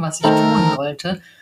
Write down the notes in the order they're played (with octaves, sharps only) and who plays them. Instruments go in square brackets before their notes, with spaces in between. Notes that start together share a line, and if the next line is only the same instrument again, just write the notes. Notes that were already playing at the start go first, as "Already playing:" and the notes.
[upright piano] D#3 A3 D#4 A4 C5 [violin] A#4